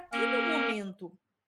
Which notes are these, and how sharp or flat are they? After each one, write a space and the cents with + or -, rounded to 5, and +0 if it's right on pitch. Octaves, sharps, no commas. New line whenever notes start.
A#3 +0 C#4 -25 A#4 -10